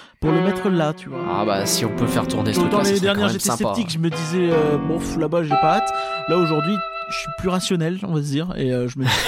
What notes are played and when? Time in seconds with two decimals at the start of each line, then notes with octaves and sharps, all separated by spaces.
0.24 F#3
1.08 E3 F4
1.53 F3 G3 E4
1.93 E2 F#3 C4
2.54 A#3 D4 F4
4.11 B2 F4 G#4
4.51 F#1 A#3 F#4
5.51 G4 E5